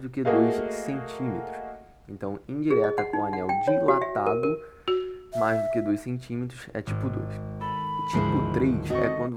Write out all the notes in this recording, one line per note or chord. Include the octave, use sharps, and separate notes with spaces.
A3 A#3 F#4 G#4 D#5 F5
G#4
D#5
F#5
D#4
F#5
G5
C#5
F#4
E5
A#4
A#4
F#4
E5
G#1
A4 B5
G#1 D2 F3 G#3 E4 C7
C4 D#4 F#4 A4 D#5 C#6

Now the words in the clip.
do que 2 centímetros. Então, indireta com anel dilatado mais do que 2 centímetros é tipo 2. Tipo 3 é quando